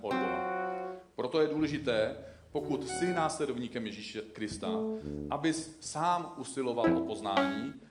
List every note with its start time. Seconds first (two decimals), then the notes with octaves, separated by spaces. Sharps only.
0.11 F#3 C4 F4 F#4
2.58 D3 F#4
2.89 D#1 F#5
4.63 A3
5.01 D2
6.84 F2 E4
7.37 C#4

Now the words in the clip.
od Boha. Proto je důležité, pokud jsi následovníkem Ježíše Krista, abys sám usiloval o poznání